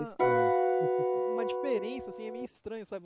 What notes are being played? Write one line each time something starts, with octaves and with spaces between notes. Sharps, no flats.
F#4 B4 F5 F#5